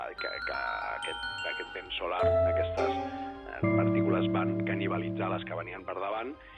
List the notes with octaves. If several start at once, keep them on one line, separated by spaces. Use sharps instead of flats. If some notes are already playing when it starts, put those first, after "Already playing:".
F6
F#6
A#5
E6
G#5
G7
F#6
F7
F2 A4 E5
C4 C#4 G4 G5
A2 F#3 E4 D5 D6 C7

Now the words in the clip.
que, que aquest, aquest vent solar, aquestes eh, partícules van canibalitzar les que venien per davant